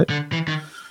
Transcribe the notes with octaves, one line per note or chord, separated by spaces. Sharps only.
D3
E3
D#3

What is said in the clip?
¿eh?